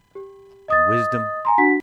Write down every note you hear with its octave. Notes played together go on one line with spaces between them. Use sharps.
G4
D#5 D#6 A6
G#5 A#5 C6
D4 F#4 F#5 B6